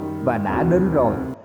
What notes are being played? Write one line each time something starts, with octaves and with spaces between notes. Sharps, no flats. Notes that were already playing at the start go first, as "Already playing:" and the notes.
Already playing: F#2 D#3 G3
E1 D2 C3 D#3 F#3
C3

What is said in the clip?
và đã đến rồi.